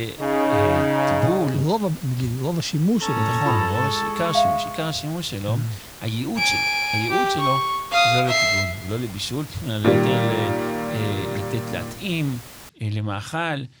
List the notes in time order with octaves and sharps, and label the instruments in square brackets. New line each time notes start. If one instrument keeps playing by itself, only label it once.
[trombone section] C#3 [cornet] D#4
[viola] C#4 A#5 [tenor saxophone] A4
[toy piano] F4 B5 D#6
[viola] G#3 C#6
[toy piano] E5 F5
[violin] G#5 D7
G4
C#6
F5 D#6
E5 C7
[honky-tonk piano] A#2 D#3 G3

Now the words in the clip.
לטיבול. רוב, נגיד, רוב השימוש שלו. נכון, רוב, הש... עיקר השימוש. עיקר השימוש שלו, אה. הייעוד שלו, הייעוד שלו זה לא לטיגון ולא לבישול, אלא יותר אה, לתת להטעים, למאכל